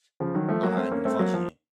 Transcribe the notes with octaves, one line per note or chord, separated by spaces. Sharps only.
C#3 F3
D#3 F#3
F3 A3
F#3 A#3
A3 C4
A#3 C#4
A3 C4
F#3 A#3
F3